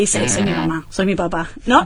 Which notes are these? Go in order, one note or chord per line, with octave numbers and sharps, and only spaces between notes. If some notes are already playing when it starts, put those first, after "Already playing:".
G#2
B2
G2
G#2
E2